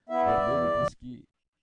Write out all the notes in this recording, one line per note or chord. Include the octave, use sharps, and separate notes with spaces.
B3 E4 E5
D5
E2